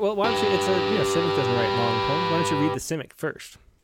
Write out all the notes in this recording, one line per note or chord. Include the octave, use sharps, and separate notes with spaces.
G4 B4